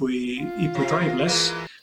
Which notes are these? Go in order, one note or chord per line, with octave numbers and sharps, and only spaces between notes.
F4
C3
E3 G#3 A#3